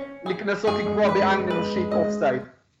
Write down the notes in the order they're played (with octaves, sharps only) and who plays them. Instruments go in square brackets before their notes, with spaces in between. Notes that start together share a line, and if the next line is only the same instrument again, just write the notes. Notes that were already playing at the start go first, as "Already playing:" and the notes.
Already playing: [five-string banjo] C#4
G#4
[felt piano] G#3 [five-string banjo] G#4
[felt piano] G#3
G#3
[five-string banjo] B4
[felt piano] G#3
G#3
[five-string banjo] B4
[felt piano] G#3
G#3
[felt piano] G#3 [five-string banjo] D#5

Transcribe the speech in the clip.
לנסות לקבוע בעין אנושית אופסייד.